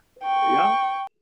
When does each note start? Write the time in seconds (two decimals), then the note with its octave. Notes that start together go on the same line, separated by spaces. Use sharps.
0.23 G5 C#6